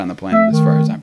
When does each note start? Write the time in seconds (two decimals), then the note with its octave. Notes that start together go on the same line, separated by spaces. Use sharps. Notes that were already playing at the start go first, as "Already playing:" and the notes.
0.32 A3 E5
0.51 D#3